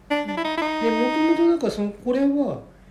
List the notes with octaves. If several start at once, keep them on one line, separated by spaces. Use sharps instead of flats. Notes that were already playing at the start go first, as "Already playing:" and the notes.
D4
D4
E4
D#4
E4
D#4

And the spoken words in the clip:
はい。でもともとだからそのこれは